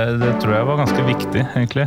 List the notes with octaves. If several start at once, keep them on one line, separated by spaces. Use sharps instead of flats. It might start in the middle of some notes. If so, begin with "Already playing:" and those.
F#3 A3 D4
F#2 D3 G3 B3 D4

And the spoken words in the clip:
det tror jeg var ganske viktig, egentlig.